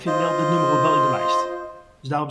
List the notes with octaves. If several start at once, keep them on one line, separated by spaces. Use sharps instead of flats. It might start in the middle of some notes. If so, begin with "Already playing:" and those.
F4 C5 D#5